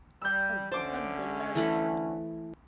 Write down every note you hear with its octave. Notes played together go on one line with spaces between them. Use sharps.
G3 E6 G6
D2 D3 C#4 C5 A5 D6 D7
E3 A3 B5